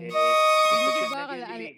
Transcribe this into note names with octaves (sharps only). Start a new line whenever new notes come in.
D#5 C#6 D#6